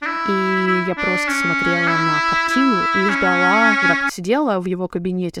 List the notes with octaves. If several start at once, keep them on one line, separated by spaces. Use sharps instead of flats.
D4
E4
E4
D4
C#4
E4
E4
C#4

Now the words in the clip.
И я просто смотрела на картину и ждала, вот так вот сидела в его кабинете,